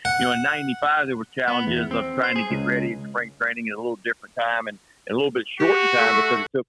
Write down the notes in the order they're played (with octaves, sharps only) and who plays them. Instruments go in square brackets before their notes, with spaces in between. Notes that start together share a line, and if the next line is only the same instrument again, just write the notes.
[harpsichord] F#5
[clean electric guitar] B3
E2
C4
C5
G#4
C#2
[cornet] F#4 [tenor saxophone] G4
[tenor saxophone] A3